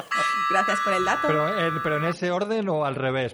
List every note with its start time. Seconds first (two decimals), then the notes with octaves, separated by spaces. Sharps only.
0.11 C#6 D6 E6 G#6 A#6 B6
0.69 F#6 G#6 B6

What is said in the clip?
Gracias por el dato. Pero en, pero en ese orden o al revés.